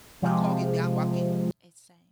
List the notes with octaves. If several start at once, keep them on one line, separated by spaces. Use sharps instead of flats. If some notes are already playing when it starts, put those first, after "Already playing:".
C3 F3 G#3